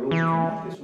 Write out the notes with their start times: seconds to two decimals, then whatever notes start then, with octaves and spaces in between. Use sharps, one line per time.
0.11 E3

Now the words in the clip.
logică înaltă este